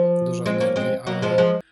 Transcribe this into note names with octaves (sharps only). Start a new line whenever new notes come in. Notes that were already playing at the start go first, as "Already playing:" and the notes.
Already playing: F3
G#3 C4
A#3 C#4
G#3 C4
F#3 A#3
F3 G#3
F3 G#3